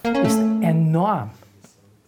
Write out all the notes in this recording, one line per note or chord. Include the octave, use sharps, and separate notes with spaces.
A#3
C#4
A3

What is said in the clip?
ist enorm.